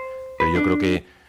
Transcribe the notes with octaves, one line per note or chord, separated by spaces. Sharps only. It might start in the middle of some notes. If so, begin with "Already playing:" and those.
Already playing: C5
B4
D4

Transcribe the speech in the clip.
Pero yo creo que